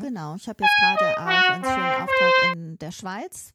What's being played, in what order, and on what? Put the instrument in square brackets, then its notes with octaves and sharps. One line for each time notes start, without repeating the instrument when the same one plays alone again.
[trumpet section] G#5
D#5
F#4
C4
C5